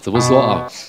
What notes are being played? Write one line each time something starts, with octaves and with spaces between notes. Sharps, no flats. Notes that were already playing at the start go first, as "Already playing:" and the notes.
B2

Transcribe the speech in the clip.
怎么说啊？